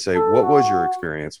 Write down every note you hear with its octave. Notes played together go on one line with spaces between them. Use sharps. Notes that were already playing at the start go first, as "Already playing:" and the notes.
A4
F#4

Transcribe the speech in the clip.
say what was your experience